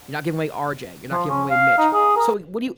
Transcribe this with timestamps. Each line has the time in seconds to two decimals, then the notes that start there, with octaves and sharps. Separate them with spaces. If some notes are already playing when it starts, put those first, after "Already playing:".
1.11 F3
1.29 C#4
1.50 F5
1.78 D#4
1.93 G#4
2.16 A#4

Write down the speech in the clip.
You're not giving away RJ. You're not giving away Mitch. So what do you?